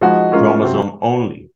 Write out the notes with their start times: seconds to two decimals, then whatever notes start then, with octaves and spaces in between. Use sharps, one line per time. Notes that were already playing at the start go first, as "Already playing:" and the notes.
0.01 F3 G#3 D#4 F#4
0.32 G#3 C#4 F4 A#4
0.62 C3 F#3 C4